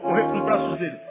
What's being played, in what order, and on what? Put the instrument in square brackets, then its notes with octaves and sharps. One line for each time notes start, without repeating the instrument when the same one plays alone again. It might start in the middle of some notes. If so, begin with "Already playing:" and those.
[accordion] D#2 C#4 F4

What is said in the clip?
correr para os braços dele.